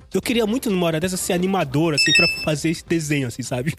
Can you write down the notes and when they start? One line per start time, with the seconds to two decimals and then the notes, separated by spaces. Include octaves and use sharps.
1.98 E7
2.06 A#6
2.15 E7